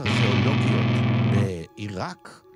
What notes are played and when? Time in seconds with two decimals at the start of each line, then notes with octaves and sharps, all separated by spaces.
0.06 G#2 B2